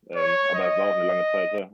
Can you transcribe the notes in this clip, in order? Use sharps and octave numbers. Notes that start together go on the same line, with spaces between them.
C#5
D#5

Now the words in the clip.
Ähm, aber es war auch eine lange Zeit her.